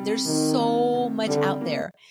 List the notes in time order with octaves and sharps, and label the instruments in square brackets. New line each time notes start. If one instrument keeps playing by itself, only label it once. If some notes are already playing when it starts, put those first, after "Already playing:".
Already playing: [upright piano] C3 G3
[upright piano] C3 [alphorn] D#3
[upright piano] D#3
C3
[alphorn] D3 [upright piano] G3
[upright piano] A#3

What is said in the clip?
There's so much out there.